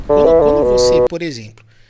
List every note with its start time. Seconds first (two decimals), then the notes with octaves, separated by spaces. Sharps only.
0.09 D3
0.26 E3
0.41 D3
0.63 B2